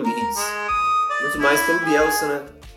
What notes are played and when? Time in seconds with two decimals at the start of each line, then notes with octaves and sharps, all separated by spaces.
0.05 A#4
0.36 G#3
0.68 D#6
1.10 D5
1.40 E4
1.84 G#4